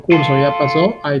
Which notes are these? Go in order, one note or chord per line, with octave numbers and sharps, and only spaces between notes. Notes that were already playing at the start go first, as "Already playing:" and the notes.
F4 A4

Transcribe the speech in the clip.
curso ya pasó, hay